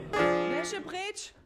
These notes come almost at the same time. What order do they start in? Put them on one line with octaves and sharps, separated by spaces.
G#4 D4 F3